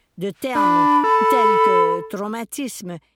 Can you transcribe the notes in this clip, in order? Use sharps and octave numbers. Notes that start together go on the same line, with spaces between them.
D4 B5
A4